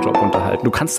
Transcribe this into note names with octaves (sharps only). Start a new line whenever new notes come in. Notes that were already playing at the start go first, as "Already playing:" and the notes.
Already playing: F#3 B3 E4
A5
A#5